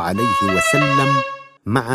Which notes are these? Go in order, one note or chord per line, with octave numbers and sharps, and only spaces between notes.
C#5
E5
C#5